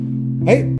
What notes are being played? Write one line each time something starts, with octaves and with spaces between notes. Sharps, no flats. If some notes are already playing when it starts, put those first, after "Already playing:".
Already playing: C3 A3 C4 E4
C2 C3 E3 C4 E4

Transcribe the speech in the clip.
哎，